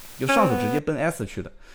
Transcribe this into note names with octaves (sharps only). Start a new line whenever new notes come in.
C#4
C4
B3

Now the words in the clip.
就上手直接奔 S 去的。